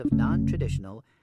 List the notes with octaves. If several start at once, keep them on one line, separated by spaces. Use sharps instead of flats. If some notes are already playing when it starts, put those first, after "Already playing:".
D4
F1 F2 C#3 A3 C#4